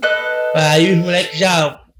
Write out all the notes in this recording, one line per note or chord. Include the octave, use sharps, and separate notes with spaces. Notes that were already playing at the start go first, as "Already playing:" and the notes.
A4 B4 D#5 F#6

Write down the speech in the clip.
Aí os moleques já,